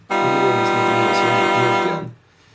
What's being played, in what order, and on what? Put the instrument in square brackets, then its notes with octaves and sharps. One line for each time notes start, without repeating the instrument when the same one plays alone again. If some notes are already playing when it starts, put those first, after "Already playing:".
[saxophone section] G3 B3 D#4 F4